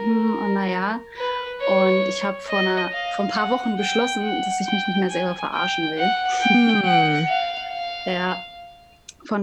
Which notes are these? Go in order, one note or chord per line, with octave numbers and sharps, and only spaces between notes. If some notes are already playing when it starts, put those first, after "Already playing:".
Already playing: A#4
B4
C#5
D#5
F5
F#5
G5
F#5
G5
G#5
G5
F#5
G5
F#5
F5
F5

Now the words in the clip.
hm, und naja. Und ich habe vor, einer, vor ein paar Wochen beschlossen, dass ich mich nicht mehr selber verarschen will. Hm. ja, von